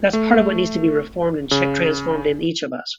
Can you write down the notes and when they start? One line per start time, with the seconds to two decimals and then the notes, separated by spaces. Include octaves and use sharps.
0.13 A3
1.51 C#3